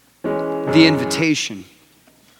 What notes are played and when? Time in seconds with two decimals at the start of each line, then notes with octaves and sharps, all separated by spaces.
0.24 E3 G#3 C#4
0.67 F#2 E3 G#3 C#4